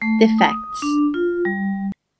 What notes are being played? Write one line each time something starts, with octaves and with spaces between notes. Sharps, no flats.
A3
D#6
D4
F4
G3